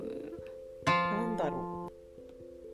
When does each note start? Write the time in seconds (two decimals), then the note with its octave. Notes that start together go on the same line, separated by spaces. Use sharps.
0.87 F3 F4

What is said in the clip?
うなんだろ